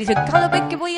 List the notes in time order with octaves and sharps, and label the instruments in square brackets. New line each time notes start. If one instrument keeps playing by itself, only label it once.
[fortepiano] G5
D2 F#5 G#5
D2 F5 G5
D3 F5 G5